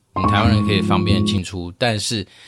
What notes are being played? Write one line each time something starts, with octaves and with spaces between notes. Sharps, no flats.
C6
G#2 C#6
G#2
F3
F3
G#2